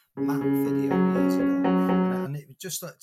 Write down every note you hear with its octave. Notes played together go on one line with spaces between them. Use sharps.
C#3
C#3
C#3
F#3
C#4
C#4
F#3
F#3